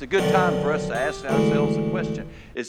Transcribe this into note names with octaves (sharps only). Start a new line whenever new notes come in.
F#2 B2 D3 D#3 F3 F4
G4
D2 E3 G#3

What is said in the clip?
a good time for us to ask ourselves the question Is